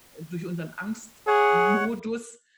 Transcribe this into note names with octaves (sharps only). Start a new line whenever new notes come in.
G#4 C#5 F#5